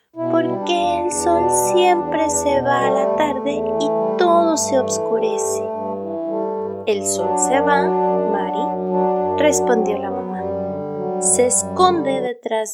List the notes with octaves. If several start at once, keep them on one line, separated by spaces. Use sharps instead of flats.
B2 E4
G3
D4
E2
E2
B2
G3
E2
E2
B2
B3
G3 A3
E2
E2
E3
G3
G2
G2
E3
G3
G2
G2
E3
G3 A3
G2
G2
F#3 D4
F#2
F#3
F#2
F#3
F#2
F#3 D4
F#2
F#3
F#2 C4
F#3 B3
F#2 G3
D3
F#3
F#2
F#2
D3
F#3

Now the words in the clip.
¿por qué el sol siempre se va a la tarde y todo se obscurece? El sol se va, Mari, respondió la mamá se esconde detrás